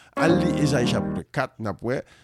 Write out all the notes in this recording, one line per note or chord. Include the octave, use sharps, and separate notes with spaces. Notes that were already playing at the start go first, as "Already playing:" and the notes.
C#4
D#2 D#3 G3 C4
D#2 D#3 G3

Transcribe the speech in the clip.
Ali Esaïe chapitre 4, n'a pas